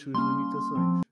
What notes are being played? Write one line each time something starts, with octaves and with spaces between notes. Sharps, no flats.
G3 A#3 C#4 C6
F3 C4